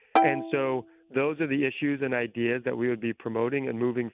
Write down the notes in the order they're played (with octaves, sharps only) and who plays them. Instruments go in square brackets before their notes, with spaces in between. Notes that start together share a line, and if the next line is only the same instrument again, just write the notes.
[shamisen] E4 G5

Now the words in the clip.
And so those are the issues and ideas that we would be promoting and moving